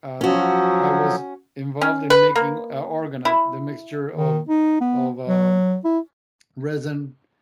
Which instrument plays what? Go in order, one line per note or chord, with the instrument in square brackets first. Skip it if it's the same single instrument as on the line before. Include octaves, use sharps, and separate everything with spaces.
[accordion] F3 F#3 [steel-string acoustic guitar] C#4 F#4
[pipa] C#4
B4
A#3
E4
[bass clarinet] D#3
D#4
B3
F#3
E4